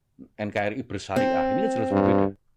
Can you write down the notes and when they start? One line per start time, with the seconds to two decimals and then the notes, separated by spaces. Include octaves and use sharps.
1.16 C4
1.91 G2